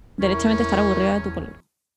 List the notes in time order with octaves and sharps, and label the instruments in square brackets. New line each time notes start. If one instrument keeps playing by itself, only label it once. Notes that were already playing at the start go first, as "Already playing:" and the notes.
[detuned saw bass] E2 [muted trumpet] C#4 [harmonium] E4 A#4 [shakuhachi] C#6